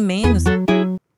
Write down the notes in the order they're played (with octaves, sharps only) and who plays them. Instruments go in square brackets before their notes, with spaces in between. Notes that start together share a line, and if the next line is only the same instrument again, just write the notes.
[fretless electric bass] E2 [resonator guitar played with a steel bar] G#4 B4
[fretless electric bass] F#3 [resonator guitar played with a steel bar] F#4 A4
[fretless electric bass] F#3 [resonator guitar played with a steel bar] E4 G#4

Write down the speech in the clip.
menos.